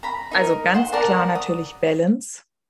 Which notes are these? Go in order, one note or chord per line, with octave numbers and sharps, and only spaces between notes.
A#5 B5
D#4 A#4
C5 F#5
A#4 D5 F#5 A5
D#6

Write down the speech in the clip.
Also ganz klar natürlich Balance.